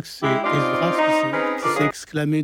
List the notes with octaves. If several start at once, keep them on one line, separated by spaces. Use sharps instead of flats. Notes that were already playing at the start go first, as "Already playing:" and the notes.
G#3 E4 G4
C4 C#4 D#4 F4 C5 D5
D#4
C4 C#4 D#4 G#4 B4
D3 F4 A#4 D5
F#3 D4 D#4 G#4 C#5 F5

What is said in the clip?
que c'est Esdras qui s'est, exclamé